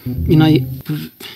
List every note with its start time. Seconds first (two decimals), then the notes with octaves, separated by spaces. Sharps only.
0.06 B2
0.17 E2
0.28 C3